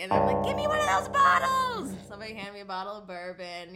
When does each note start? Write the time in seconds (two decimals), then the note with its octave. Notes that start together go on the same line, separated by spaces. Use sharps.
0.11 C#2 G2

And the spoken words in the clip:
And I'm like, give me one of those bottles. Somebody hand me a bottle of bourbon.